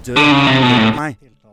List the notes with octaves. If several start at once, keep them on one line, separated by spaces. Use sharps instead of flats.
D3
C#3
C3
B2
A2